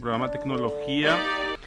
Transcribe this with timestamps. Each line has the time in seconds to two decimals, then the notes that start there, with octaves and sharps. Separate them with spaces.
0.19 D4
0.50 D3
1.03 A#3 D#4 G4 D5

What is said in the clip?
programa Tecnología.